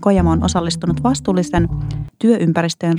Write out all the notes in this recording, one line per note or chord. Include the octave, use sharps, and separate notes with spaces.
E2 D#3 A#3
E3
D2 D3 B3 C4
D4
C2 A2
A1 D3